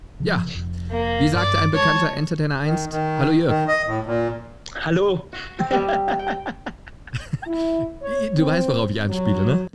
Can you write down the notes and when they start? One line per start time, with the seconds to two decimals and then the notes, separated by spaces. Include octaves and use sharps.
0.20 C#3 F3
0.54 F1
0.91 A#3
1.34 G2 D5 D6
1.74 G#3 C#5 A5
2.65 D#3
2.91 D#3
3.47 D#3
3.68 D#5
3.87 A2
4.06 A#2
5.33 F#4
5.59 C4
5.72 G3
6.19 G5
7.46 E4
8.01 C#5
8.36 C4
9.08 F#3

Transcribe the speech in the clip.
Ja, wie sagte ein bekannter Entertainer einst? Hallo Jörg. Hallo. du weißt, worauf ich anspiele, ne?